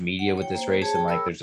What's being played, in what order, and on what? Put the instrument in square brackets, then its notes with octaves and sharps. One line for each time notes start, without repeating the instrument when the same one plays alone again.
[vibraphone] F#5
C#5 G5
A#3 C5
G#4 C#5 A5
G5
A#4 C#5 B5 E6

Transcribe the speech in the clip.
media with this race, and like there's